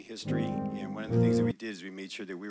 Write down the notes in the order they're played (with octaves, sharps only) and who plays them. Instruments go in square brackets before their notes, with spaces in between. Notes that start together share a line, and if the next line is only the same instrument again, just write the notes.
[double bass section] G#2 D#3 G3 C4
A#2 F3 A#3